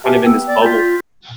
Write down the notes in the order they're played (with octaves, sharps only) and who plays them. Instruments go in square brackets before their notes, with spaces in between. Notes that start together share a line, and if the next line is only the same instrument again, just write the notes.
[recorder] G4 [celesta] E5 G#5 A5
[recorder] B3 [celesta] G5 E6
[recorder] D5
[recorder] F4 [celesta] G6 B6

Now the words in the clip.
kind of in this bubble.